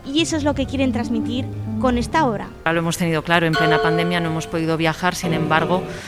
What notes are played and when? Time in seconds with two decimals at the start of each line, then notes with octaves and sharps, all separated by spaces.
0.19 C3
0.33 F#2
0.50 B1
0.68 F#2
0.84 A3
1.03 D4
1.22 G2
1.37 G#2
1.67 A3
1.82 C2
2.00 D3
3.53 A4 F5 C#6 F6 F#6
5.23 E2 A#2 D3 F#3 B3
5.59 F2 B2 D3